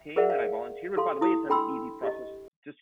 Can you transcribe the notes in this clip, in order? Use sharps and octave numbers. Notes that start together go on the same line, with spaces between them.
G#4 A#4 C5 D5 E5 F#5
F5
G4 A4 F5 C6
E4 D#6
D4 A4 G5 B5 C6 E6
G4 D#5